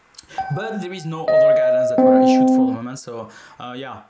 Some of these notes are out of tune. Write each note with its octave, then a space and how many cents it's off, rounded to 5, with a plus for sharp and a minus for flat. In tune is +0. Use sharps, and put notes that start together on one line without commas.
G5 -30
D#5 +20
C4 -20